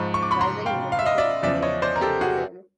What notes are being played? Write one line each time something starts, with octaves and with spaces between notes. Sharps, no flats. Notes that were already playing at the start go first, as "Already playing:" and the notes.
Already playing: G#2 F3 B5 C#6
C#6
D6
B5 C#6
A#5 C6
F5 G5
F5
E5
D#5 F5
D5 E5
E2 C#3 F3 D5 E5
C#5 D#5
C5 D5
A#4
G4 A4
F#4 G#4